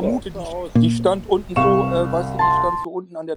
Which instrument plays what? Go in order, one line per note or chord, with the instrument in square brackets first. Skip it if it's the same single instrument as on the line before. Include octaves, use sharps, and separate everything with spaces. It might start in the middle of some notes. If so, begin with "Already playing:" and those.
[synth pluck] A#2 A#3
[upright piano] C2 F5 E7 [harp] C#6
[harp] A5 C6